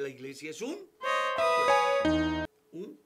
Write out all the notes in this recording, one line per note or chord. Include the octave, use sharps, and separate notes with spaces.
C5 C#5 D#5
B4 E5 B5 D#6
C#5 G#5
E2 D#4